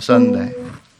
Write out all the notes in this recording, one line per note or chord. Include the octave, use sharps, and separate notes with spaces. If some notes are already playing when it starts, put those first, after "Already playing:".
B3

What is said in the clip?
Sunday.